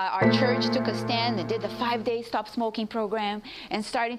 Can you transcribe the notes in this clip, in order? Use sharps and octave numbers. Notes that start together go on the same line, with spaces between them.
A#2 A3 C5 B6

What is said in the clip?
our church took a stand and did the five day stop smoking program and starting